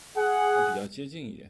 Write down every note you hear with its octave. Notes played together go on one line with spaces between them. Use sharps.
G#4 F#5